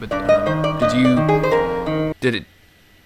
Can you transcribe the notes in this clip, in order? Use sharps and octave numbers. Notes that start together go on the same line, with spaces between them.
G2 D5
D#5
D#3 C5
D5
G2 D#5
D5
D#3
G#4
C5
F2 A#4
D#3